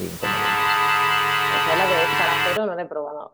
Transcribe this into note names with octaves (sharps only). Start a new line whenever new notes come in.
G#2 D3 G#4 A5 B5